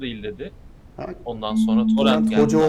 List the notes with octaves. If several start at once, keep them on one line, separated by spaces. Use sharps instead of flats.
A3